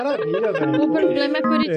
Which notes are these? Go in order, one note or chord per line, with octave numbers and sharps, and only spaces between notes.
A4
D#4
C5
A#3